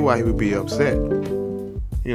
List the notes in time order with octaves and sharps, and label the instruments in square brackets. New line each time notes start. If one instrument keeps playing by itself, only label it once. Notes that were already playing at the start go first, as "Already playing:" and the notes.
Already playing: [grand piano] A3 [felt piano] D5
[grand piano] B2
D3
E4
[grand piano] A3 [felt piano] D5
[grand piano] D3 [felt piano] C5
[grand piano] G3 [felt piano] G4
[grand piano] B3 [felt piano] G4
[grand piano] G3